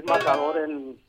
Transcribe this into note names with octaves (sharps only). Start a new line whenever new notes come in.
C#4
G#3
F#4
E3
C4